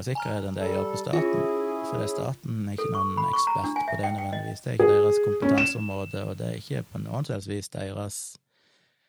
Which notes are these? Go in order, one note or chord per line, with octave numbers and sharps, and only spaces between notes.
G#5 A#5 F6
G3 A4
C#4 E4 F4 G#4
A4
C#6
B5
C#6
A#5
D4
G#5
E5
G5
G5
D#5
G#4
C#4
E7